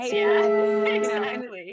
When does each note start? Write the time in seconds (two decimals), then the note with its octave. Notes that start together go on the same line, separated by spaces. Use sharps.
0.12 A3 G#4 E5